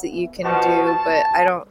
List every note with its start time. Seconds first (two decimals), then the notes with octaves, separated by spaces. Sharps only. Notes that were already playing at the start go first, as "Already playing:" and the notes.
0.43 B2 F3 F#4 A5
0.85 A5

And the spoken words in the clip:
that you can do, but I don't.